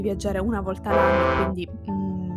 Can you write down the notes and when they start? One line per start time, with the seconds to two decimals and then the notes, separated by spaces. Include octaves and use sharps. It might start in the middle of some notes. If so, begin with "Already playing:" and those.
0.14 C#2
0.90 E2 A2 C3 E3 C5 D6